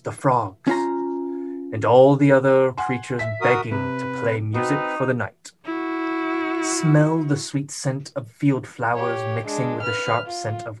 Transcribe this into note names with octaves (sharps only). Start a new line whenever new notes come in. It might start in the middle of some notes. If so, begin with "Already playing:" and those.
C#4 F4 A#5
F#5 G#5 C6
E5 B6
F#4 A#4 D#6
C3 B4
C4 D#4 F#4 B4
E4 F#4
G4 C#5
G#3 D4
B4 F6
F4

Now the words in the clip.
the frogs, and all the other creatures begging to play music for the night. Smell the sweet scent of field flowers mixing with the sharp scent of